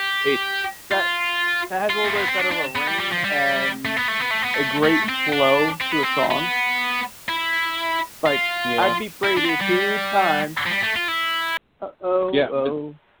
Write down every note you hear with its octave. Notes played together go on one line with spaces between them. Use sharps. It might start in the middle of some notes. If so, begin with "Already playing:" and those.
Already playing: G4
F4
F4
A3
B3
C4
D4
D4
B3
G3
G3
F3
G3
A3
B3
A3
B3
A3
B3
A3
A3
C4
D4
C4
B3
C4
B3
E4
F4
E4
D4
C4
B3
G3
F3
G3
A3
F4
E4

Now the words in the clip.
Eight. that that has a little bit better of a ring and a great flow to a song. Like Yeah. I beat Brady two times. Uh oh Yeah, oh